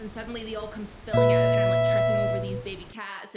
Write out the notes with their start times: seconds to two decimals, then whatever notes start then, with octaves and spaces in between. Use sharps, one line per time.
1.14 A#2 B4 E5